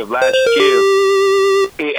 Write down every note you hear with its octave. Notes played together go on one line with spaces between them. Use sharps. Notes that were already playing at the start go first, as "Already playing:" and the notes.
C5
C5
A#4
G4